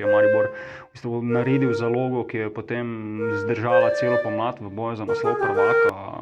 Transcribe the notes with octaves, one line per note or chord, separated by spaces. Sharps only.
C5
A#4
A#4
C5
D5
A#4
G#4
G4
A#4